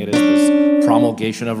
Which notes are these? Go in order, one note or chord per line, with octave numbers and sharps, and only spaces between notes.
C#4 D4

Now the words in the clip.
it is this promulgation of